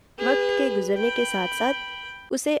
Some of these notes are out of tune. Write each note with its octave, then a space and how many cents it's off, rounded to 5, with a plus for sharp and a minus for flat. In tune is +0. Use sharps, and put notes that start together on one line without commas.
G#4 -45 B4 +0
G5 +0 B5 +0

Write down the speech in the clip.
وقت کے گزرنے کے ساتھ ساتھ اسے